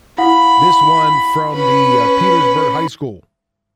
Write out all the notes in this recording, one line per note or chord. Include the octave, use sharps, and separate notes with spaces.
E4 F5 F#5 B5
C#4 B4 B5